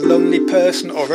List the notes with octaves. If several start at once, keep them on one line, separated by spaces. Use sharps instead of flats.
C4 D4 D#4 F4 G4 A4